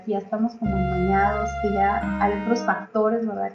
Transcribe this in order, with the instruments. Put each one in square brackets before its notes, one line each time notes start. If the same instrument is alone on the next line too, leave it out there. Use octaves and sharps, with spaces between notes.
[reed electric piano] C#2 [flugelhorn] F5
[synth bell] G3 F#6 [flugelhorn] D#4